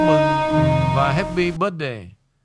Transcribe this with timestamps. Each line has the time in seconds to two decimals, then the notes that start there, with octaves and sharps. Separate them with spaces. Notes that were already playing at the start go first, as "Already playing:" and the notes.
Already playing: D#4
0.53 F2 C3 D#3 D#4